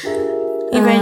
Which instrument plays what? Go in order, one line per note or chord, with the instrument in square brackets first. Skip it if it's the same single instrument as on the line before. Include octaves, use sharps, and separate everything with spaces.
[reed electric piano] D4 F4 G4 G#4 A#4 E5